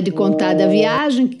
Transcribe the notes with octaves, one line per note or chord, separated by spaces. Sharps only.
D#3